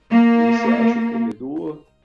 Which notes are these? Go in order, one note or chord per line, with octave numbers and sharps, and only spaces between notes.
A#3